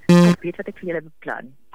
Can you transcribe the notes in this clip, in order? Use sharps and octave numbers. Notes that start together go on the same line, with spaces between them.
F3